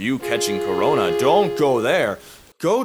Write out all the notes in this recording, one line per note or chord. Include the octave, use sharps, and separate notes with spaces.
F4 G#4